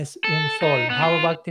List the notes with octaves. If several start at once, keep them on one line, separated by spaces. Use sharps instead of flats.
A4
D#4
B3
F4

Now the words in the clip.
es un sol. Bhava Bhakti